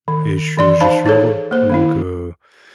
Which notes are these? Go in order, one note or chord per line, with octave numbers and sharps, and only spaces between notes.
D#3
E3 D5 C6
D#4 C5 F5 A5 B5
D#4 G#4 A4 C#5
A#3 C5
D#3 B3 E4